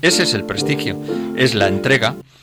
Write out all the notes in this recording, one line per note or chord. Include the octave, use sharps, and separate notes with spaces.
A3 D4 F4 A4
D3 A3 D4 G4 A#4
A3 C4 F4 A4
G3 D4 F4 A4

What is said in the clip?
ese es el prestigio, es la entrega,